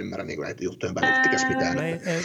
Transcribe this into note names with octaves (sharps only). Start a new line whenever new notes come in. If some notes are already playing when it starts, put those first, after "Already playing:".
C4